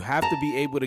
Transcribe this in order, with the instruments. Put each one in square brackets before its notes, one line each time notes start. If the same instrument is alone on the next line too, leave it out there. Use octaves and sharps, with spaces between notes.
[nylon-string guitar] A5 [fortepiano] A#5